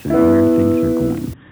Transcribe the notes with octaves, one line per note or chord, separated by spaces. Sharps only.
B3 E4